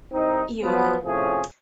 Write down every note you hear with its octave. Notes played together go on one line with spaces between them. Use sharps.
C2 C4 D#4
F3 F#3 B3
A2 C3 F3 C#4 G#4